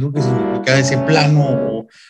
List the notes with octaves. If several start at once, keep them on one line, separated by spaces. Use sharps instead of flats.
G3 A#3 B3 D4 E4 F#4
G2 A3 C#4
C#2 C3 E3 G#3 C#4 C#5